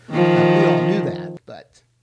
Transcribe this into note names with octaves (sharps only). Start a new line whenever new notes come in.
D#3 F3